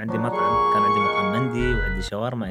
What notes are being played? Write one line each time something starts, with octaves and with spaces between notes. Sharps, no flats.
F3 F#3 D4 F#4
G3 A#3 G#4 C#6
D#5 F5 F#5
F1 B4